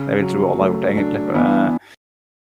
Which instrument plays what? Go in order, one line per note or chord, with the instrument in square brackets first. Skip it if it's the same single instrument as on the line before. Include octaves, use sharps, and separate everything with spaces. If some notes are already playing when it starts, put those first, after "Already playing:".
Already playing: [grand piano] C#3
F#3
A3
D4
[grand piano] E3 [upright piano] B3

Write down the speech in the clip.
Jeg vil tro alle har gjort det, egentlig. For det,